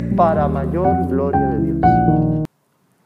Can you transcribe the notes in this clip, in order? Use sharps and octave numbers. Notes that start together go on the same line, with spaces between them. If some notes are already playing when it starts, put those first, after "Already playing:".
Already playing: A#1
G3
D#2
F#3
F2 F#5
F#3
C#2 G5
E3
A#1 F#5
D#3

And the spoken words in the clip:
para mayor gloria de Dios.